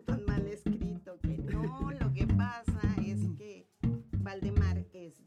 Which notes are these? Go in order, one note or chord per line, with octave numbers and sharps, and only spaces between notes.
A#2
C#3
D#3
G#3
F3
D#3
C#3
D#3
D#3
C3
A#2
G2
F2
G2
G#2
A#2
G2
G#2
F2